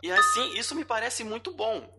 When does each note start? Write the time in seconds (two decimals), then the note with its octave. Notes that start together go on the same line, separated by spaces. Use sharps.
0.16 D#6 A6